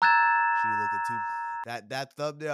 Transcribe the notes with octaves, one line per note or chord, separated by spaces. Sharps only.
A#5 E6 F#6 G#6 A6 E7